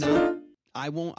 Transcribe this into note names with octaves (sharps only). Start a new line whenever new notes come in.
D4 D#4 F4 A4